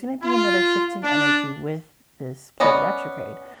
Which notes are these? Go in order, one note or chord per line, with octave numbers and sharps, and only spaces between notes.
F4
D4
B3 C#4 D5 D#5